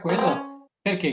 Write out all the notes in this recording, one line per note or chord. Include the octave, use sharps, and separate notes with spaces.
A#3
C4
C#4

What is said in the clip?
quello perché